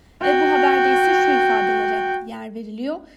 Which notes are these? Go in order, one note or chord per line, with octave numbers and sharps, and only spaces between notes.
F#4 G5